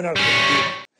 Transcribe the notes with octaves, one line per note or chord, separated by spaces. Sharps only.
G3 C#4